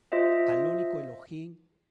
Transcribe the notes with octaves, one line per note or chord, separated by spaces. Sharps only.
F4 C5 D#5 E5